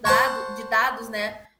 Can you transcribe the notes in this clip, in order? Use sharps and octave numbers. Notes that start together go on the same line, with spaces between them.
C5 F#5 A5 C#6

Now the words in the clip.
dado, de dados, né,